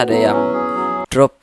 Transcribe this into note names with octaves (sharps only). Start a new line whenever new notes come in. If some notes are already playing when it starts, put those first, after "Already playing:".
Already playing: F#4 B4
F#3 B3 E4
C#4
G#4
F#3